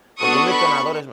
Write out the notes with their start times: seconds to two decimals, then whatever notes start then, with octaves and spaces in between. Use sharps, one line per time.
0.19 B3 D4 F#4 A4 C#6 D#6
0.49 B5 C#6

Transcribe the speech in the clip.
porque un detonador es...